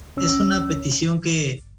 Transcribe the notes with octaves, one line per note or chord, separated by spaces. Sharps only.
D2 C#4 E6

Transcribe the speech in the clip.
es una petición que